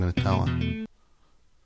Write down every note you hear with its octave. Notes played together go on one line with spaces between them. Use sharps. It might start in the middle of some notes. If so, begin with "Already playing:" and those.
E2 B2 B3
A3
E2 B2
A3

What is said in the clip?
going to tell it.